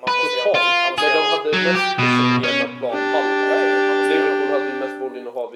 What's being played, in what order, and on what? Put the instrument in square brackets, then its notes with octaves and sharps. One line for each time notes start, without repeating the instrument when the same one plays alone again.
[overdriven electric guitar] B4
F4
G#4
F#3
G4
B2
C#4
[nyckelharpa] D4 G4